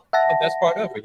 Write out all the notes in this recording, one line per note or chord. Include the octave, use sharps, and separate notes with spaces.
E5 F#5 A5 A#6